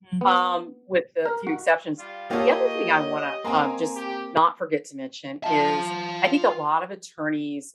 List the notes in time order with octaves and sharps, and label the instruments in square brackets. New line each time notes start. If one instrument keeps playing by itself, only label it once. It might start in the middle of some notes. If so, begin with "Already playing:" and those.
[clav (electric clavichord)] B3
A#4
F#4
[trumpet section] G3 F4
[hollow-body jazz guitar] A#3 F4 A4 [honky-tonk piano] G4 C#5 [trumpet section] D#5
[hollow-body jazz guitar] A#3 C4 [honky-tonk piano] G#5 A#5 C6
[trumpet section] G4
[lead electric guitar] F4 A5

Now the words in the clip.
mm-hmm. um, with a few exceptions. The other thing I want to um, just not forget to mention is I think a lot of attorneys,